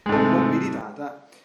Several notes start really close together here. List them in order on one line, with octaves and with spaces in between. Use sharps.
G#3 G#2 A3 C3